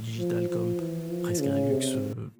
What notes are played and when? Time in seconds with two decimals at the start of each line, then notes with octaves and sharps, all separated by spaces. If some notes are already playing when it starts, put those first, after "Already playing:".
0.18 F3
0.49 F3
0.79 E3
1.10 F3
1.40 C#3
1.71 C3